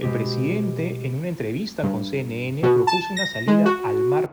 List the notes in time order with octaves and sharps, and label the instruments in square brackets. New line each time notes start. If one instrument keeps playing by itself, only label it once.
[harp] B2 G#3 C4 G4
[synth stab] G2
B2
A5
A#6
G#3
F#4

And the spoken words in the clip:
el presidente en una entrevista con CNN propuso una salida al mar